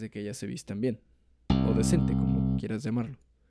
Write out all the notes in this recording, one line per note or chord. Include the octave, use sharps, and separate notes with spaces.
C2